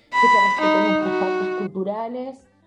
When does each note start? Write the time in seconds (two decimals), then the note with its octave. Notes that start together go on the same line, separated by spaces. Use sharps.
0.14 B5
0.62 D#4
1.01 F#4